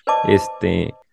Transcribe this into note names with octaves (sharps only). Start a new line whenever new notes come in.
B4 C5 D5 D#5 A5 D6